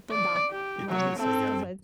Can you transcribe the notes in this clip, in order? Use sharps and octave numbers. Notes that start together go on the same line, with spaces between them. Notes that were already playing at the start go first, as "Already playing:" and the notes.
D5
G4
F#3 C#5
C4 A4